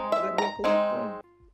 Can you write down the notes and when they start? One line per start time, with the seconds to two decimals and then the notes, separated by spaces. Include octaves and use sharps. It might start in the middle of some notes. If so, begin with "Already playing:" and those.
Already playing: G#3 C4 D#4
0.12 E5
0.38 A#5
0.64 G#3 C4 D#4